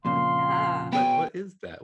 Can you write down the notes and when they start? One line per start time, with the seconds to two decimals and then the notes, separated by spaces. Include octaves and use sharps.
0.05 F2 A#2 C#3 F5 C6
0.93 B2 B3 G#4 C#5 G5